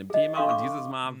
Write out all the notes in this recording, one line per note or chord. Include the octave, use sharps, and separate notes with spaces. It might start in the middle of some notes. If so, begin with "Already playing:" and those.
G#4 D#5
D4 A4 F5 C6 C#6
C#6 D6